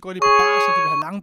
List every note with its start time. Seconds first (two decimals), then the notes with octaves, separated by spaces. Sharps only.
0.22 G#4 C#5 C#6